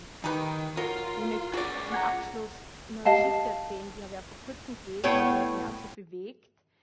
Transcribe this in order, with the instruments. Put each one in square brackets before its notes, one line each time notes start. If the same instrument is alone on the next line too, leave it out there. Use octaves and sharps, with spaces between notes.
[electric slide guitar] D#3 [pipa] D#4 G4 B4
[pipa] F#3 [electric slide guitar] F4 [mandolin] A#4
[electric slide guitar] F4 G#4 [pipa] F#4 D5
[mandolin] F#5 G#5 A#5
[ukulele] G4 D#5 F5 A5
[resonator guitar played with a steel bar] A2 B3 C#5 G5